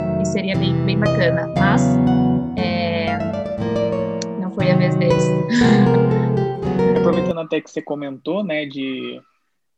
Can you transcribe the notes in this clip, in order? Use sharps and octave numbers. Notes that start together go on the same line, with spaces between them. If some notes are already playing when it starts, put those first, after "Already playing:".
Already playing: F2 C3 D#3 F#3 A3 E5
F2 C3 E3
D#5
E2 C#3 F#3 B3 F5
F#5
G2 E3 A3
F5
E5
D5
D5
A2 F3 A#3
D5
C#5
C3 D#3 F#3
B4
C3 F3 G#3 B3 A#4
A#4
A4
G4
E2 C#3 F#3 B3 G#4
A#4
A#4
C5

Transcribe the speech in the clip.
e seria bem, bem bacana. Mas, é, não foi a vez deles. Aproveitando até que você comentou, né, de